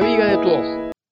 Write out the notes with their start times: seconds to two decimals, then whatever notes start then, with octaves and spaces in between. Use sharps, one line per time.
0.01 A#3 E4 G#4
0.29 E4 B4 D#5